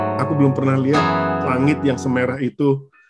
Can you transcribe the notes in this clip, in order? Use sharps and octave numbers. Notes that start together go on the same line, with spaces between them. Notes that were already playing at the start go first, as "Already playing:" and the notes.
Already playing: G#2 F#3 A3 F#4
F#2 E3 B3 G#4